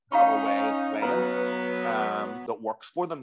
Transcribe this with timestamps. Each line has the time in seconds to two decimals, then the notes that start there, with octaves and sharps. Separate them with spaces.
0.12 C#4 D#4 F5 A#5 C#6
1.02 F#3 B3 B4 A#5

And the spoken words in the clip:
have a way of playing um, that works for them.